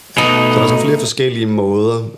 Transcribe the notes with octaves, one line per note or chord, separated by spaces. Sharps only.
B2 A3 D#4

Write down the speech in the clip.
ja. Så der er sådan flere forskellige måder.